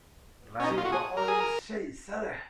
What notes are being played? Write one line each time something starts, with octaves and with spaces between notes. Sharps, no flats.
C#4
D#4
F4
F#4
G#4
A#4
G#4
A#4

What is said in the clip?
Nej, det är, du- Symbarums kejsare.